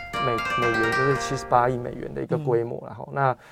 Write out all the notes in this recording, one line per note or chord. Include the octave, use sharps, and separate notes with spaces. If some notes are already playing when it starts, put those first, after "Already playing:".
Already playing: F5
A#3 F4 D5
A#2 F5
C5 D5
G3 A#3 F4 C5
G4
A#2 A#4
G4
A#3 F4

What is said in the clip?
美美元就是七十八亿美元的一个规模然后，那